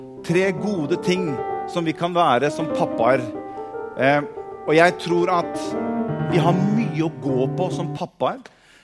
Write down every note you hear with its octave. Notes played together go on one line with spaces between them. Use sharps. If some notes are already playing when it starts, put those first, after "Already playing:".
Already playing: C3
G3
F#3
G3
A3
C4
D4
A#4
A4
A4
A4
G4
G4
F#4
D#4
D4
C4
D4
D#4
D#4
G4
A4
A#4
A4
A#4
A4
G4
G4
F#4
A4
A4
A4
G4
D4
D#4
G3
A3
A#3
A#3
A3
D#3
D#3
D3
C3
C3
D3
C3
C3
D3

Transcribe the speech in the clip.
tre gode ting, som vi kan være som pappaer og jeg tror at vi har mye å gå på som pappaer,